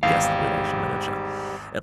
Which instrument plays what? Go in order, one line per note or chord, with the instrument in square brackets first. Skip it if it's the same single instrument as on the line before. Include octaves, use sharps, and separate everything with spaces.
[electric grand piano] G#1 E2 [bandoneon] G#2 G3 G4 [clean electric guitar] F5